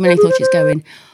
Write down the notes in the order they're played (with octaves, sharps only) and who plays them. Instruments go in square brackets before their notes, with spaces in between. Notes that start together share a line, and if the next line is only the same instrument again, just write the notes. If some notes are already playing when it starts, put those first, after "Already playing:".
[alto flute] C5
G#4
C5
C5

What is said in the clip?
me, and I thought she's going,